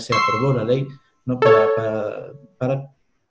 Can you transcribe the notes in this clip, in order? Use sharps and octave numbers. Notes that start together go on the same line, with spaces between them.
C6 C#6 E6 C7
A4 C#5